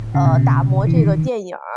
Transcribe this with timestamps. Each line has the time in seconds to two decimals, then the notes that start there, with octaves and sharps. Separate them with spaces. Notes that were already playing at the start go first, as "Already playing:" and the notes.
Already playing: A2
0.15 C#3
0.25 B2
0.35 C#3
0.87 E3
0.96 D#3